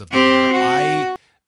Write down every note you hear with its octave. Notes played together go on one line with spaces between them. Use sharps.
C4 G4
F#4